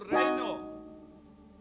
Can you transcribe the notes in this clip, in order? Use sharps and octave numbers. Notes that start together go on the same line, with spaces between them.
D#4 F#4 D#5 G#5